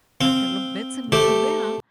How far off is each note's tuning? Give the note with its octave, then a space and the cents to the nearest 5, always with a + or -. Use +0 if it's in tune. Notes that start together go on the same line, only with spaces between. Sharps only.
C4 +0 F5 -10
A3 +0 G4 +0 C5 +0